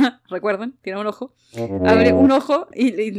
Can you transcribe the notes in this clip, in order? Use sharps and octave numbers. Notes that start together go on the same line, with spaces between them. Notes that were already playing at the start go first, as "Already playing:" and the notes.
A#2
G2
F#2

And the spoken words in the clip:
Recuerden, tiene un ojo. Abre un ojo y,